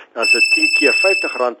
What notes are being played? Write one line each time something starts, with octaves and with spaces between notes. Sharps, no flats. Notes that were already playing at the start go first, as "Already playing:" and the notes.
E7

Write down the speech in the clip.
dan is dit 10 keer R50